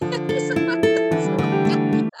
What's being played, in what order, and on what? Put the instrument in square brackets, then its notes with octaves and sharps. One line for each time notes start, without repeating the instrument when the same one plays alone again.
[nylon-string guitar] D3 [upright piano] F3
[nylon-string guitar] A4
E4
A4
[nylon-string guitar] D3 [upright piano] E3
[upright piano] G3
[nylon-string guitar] D3 [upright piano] A3
[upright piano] G4
[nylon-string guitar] A3
A3